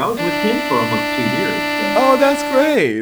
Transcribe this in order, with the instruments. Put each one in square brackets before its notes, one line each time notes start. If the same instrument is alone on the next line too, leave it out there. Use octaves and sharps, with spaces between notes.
[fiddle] D4 E4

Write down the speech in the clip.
I was with him for almost two years. So. Oh, that's great.